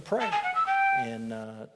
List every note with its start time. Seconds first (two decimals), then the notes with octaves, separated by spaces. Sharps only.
0.20 A5
0.31 G#5
0.43 F#5
0.54 E6
0.66 G5